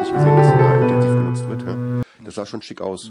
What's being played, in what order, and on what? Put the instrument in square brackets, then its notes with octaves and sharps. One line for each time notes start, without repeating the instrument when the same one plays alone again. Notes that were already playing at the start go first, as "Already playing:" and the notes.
Already playing: [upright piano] E4 F#4 G4
[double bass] D3 [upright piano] F#4
[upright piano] A4
G4
[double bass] C3
[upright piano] A4
[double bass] B2 [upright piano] B4
[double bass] B2